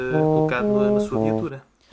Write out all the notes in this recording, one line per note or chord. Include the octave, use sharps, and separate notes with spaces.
D#3
G#3
A2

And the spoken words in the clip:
colocado no, na sua viatura.